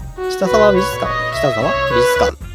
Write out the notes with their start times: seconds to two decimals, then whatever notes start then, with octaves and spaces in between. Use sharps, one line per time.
0.18 F#4
0.47 B4
0.77 C#5
1.06 D#5
1.34 E5
1.64 C#5
1.93 B4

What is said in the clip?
北沢美術館、北沢？美術館